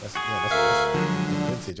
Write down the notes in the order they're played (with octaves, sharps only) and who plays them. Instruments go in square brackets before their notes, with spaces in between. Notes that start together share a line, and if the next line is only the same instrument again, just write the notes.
[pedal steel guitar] F#4 G#4
[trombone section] D2 A#4 [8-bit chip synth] E5 F5
[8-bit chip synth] D3 [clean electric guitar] F3 F#3 G#3
[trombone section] D4